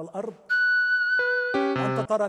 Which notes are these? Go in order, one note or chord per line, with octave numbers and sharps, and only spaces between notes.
F#6
B4
C#4 G4
C3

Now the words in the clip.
الأرض. وأنت ترى